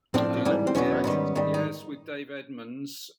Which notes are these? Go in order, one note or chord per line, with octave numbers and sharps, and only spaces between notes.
A2 F3 C4 D4
G#2 E3 G3
C4
E2 B2 F#3 B3 C#4
G#2 D#3 G3
G#2 D#3 G3
D#4